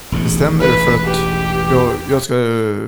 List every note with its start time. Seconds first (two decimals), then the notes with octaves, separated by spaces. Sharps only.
0.12 E1 A1 G#2
0.60 B4
1.05 G4